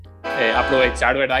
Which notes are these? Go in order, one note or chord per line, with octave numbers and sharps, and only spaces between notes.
G#3 B3 C#4 E4 B4 G5